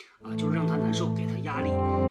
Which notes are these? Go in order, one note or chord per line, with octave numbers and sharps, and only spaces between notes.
A2 E3 A3
F2 D3 G3 C4